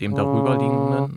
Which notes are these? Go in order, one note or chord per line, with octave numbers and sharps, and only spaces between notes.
C#3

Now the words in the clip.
dem darüber liegenden